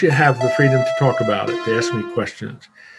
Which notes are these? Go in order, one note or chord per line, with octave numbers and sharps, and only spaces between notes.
A5
E5
F4